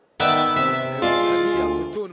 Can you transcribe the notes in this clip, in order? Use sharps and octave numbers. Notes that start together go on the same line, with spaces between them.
D#3 B3 D5 E5 F#5 G5 A5
C3 E5
G#3 F4 D5 A5 C6
D2